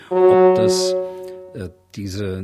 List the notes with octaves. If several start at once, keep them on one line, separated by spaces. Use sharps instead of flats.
F#3